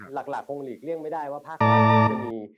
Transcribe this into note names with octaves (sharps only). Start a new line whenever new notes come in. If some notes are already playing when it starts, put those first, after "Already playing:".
A2 D5 A5 A#5 D6